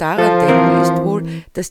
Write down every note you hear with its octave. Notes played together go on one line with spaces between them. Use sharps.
F3 A4
E3 C4 A#4